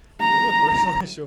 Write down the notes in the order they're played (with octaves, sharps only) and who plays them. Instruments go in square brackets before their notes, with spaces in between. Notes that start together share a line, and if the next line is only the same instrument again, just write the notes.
[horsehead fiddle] A#5